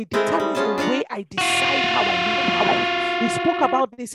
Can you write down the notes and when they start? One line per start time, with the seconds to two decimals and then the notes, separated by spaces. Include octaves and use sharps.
0.13 G#3 A3 C4 E4 A#4 D#5
0.40 G3
0.55 G#3 B3 C#4 F4 A5
0.78 D4 F4 F5 F#5 A#5
1.38 F4 F#4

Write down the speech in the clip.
it determines the way I decide how I live my life. He spoke about this